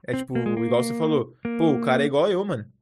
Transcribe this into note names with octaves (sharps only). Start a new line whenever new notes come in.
C4
A#3
G#3
A#3
A#3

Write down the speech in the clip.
É tipo, igual você falou, pô, o cara é igual eu, mano.